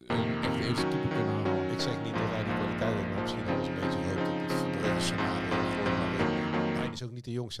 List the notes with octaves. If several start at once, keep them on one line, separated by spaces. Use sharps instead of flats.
F2 C3 D#3 A#3
F2 C3 D#3 A#3
D#3 F#3 C#4 F#4
D#3 F#3 C#4 F#4
D#3 F#3 C#4 F#4
D#3 F#3 C#4 F#4
A#1 G#2 F3 A#3
A#1 G#2 F3 A#3
A#1 G#2 F3 A#3
A#1 G#2 F3 A#3
C#3 F3 C4 D#4
C#3 F3 C4 D#4
C#3 F3 C4 D#4
C#3 F3 C4 D#4
A#1 G#2 F3 C4
A#1 G#2 F3 C4
A#1 G#2 F3 C4
A#1 G#2 F3 C4
F2 D#3 F#3 A#3
F2 D#3 F#3 A#3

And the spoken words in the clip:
een echte eerste keeper kunnen halen. Ik zeg niet dat hij die kwaliteit heeft, maar misschien hadden ze een beetje gehoopt op het Verbrugge scenario. Gooi er maar in. En Tijn is ook niet de jongste.